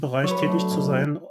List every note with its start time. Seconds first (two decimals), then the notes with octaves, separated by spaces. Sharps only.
0.23 F#3 C#5
0.31 B4
0.39 C#5
0.46 A3 D4
0.71 B2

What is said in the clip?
Bereich tätig zu sein,